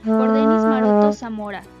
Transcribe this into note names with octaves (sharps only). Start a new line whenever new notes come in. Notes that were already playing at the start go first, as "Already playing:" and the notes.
A3
G#3